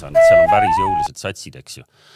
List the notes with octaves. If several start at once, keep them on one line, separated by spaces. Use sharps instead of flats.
E5
G#5
F#5
A5
B5
G#5